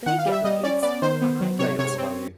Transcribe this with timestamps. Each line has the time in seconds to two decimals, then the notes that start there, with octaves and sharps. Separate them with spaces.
0.06 D#3 F#5
0.19 F5
0.26 G3
0.32 E5
0.44 G3 D#5
0.63 C#4 D5
0.83 B3 D5
1.02 D#3 C5
1.21 B3
1.41 F#3
1.59 C3 C#5
1.79 C3 C#5
1.98 C4